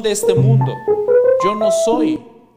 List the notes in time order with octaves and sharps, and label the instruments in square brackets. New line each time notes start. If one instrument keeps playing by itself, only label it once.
[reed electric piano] A#4
C3
A5
G#4
B4
C5
C6
E5
D#4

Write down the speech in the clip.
de este mundo, yo no soy